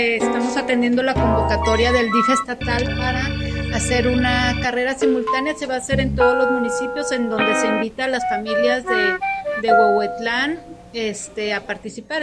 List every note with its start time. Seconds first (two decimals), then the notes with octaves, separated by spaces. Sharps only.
0.20 A#3 B3 C#4 G4 A#4
1.16 D#2 C3 G#3 E4 A#5
1.62 C#6 B6
2.12 E6
2.61 C#2 G2 D3 A3 D4 C#5
5.01 A4
5.27 C6
5.92 C#2
6.20 B4 G#5 F6
7.39 C4 D#4 D#5
8.19 F#5
8.45 D5
8.84 F#4
9.21 G5
9.43 D5
9.68 B4 F5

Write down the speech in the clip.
Estamos atendiendo la convocatoria del DIF estatal para hacer una carrera simultánea. Se va a hacer en todos los municipios en donde se invita a las familias de, de Huehuetlán este, a participar.